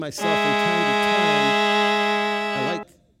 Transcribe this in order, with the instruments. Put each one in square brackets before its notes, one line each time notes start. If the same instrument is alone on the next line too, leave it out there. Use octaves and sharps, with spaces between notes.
[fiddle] G#3 E5